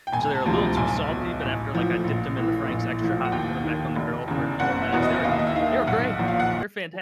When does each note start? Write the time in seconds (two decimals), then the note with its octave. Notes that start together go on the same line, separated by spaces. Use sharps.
0.07 G5
0.13 E1 G#5
0.35 A5
0.45 D2 C3 F3
0.77 B1 G#5
1.09 B2
1.41 A1
1.73 A2 F3
2.04 A#1
2.37 A2 E3
2.68 A#1
3.00 A2 F3
3.25 F#5
3.32 D#2 G5
3.64 D#3
3.96 F1
4.28 E2 C#3
4.60 F#1 F#5
4.82 E5
4.93 E2 B2
5.03 D#5
5.24 D#2 F5
5.32 E5
5.39 D#5
5.47 E5
5.56 D#3 F5
5.87 B1 F#5
6.19 A#2 F3
6.28 F5
6.40 F#5